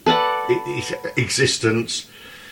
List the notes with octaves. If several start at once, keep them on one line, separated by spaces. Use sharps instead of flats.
A4 B4 D5 F#5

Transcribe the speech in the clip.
i i existence.